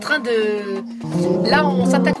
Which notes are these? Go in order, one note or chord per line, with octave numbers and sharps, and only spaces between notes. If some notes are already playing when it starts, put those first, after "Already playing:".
Already playing: G#3
A#3
A#3
D#3
F3
F#3
G#3
F#3 A#3
C4
A#3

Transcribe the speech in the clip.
train de Là, on s'attaque